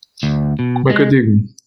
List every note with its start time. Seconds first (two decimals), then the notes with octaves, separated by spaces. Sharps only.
0.23 D2
0.59 B2
0.90 G#3